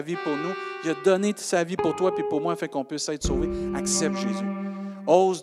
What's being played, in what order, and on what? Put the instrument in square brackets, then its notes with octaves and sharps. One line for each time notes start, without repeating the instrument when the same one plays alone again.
[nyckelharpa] F#4 G4
[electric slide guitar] G#4
[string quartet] G3 [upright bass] F4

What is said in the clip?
vie pour nous, il a donné sa vie pour toi et pour moi afin qu'on puisse être sauvé. Accepte Jésus. Ose